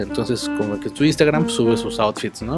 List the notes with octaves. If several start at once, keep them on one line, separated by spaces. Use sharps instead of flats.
D4
D4
A#3
A#3